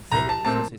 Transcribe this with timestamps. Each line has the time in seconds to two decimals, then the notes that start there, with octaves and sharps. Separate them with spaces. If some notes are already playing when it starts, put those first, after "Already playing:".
0.12 C2 A#5
0.29 A5
0.45 A#2 A3 C4 A5